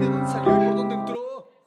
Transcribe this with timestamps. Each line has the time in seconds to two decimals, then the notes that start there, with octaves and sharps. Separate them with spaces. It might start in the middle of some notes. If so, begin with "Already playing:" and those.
Already playing: C#3 G3 C4
0.46 G#3 E4 G4